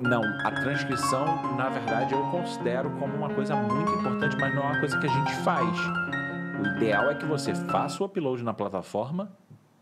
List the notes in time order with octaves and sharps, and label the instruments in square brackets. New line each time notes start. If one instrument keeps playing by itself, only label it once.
[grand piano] C#3 F6
G6
C#3
G#6
C#3 G#6
C#3 G6
E6
C#3 C#6
C6
C#3
G#5
C#3 C6
A#3
C#3 G5
G#5
C#3 A#5
A#3
F3
C3
G#3
G#3
G#3 G#5
C6
G#3
C#6
G#3
E6
C3 G6
A#6
C3
C3
G6
F3 F6
A#5
C3
G5
F3
C#6
F3 C6
F6
F3 E6
F6
C#3
A#6
F3
C#3
G6
C#3
G6
A#3 F6
C#3
F3
C#3 E6